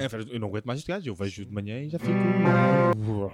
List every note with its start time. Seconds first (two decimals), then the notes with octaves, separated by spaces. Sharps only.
2.01 B2 G3
2.44 F3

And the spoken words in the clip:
É, eu não aguento mais este gajo. Eu vejo de manhã e já fico.